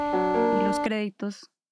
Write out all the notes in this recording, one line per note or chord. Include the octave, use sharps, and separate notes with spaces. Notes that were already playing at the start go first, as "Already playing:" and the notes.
Already playing: D4
F#3
A#3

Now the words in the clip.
y los créditos